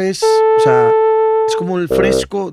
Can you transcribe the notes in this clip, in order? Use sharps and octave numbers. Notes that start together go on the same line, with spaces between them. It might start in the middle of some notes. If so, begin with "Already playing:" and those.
A4
C2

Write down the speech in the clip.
es, o sea, es como el fresco